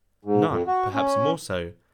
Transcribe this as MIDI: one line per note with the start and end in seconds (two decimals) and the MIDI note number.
0.25 0.43 44
0.49 0.63 41
0.67 0.88 66
0.94 1.30 61